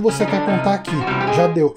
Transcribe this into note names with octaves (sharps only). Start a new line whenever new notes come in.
C#3 C#4
D#4
D3 D4
E2 C3 F3 D#4
F3 F4
F#4
E2 C3 F3 G3 G4
G4
G#3 G#4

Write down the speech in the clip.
você quer contar aqui. Já deu.